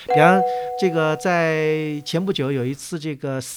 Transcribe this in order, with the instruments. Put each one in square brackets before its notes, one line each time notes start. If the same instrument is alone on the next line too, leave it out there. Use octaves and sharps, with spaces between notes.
[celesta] B4 F#5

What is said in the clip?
比方这个，在前不久有一次这个，